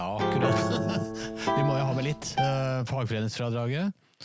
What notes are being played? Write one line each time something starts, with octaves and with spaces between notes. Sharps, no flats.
G#2 F3 G4
A2 A3 C#5
E4 G4
G5